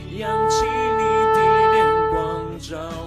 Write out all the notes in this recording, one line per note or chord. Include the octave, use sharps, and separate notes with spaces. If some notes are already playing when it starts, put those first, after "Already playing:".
A4
A4